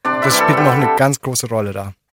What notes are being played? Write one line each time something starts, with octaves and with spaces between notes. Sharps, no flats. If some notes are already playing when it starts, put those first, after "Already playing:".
C3 D4 D5
E4 E5
E3 G3 G5
A4 A5
D3 G4 G5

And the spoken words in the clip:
Das spielt noch eine ganz große Rolle da.